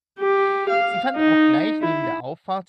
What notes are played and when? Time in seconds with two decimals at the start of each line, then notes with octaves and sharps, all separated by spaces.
0.20 G4
0.69 F5
1.16 D#4
1.81 E4